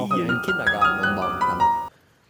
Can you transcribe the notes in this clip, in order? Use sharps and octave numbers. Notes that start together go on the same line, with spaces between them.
D#6
F6
F6
G#6
D#6
F6
F#6
D6
B5
A#5